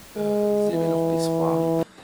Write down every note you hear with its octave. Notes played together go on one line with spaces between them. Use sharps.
G#3
E3